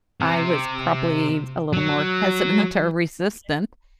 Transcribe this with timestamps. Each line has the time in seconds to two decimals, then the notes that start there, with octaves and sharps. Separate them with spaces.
0.21 C3
1.73 F#3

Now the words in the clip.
I was probably a little more hesitant or resistant